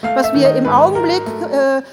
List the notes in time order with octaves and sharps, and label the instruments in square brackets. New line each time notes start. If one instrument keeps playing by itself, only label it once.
[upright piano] A3 F5
E5
D#3
D#5
G#2 B4
F#3 A#4
A3